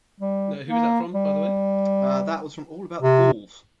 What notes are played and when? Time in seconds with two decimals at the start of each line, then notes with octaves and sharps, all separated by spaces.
0.20 G3
0.67 A#3
1.13 G3
3.02 C3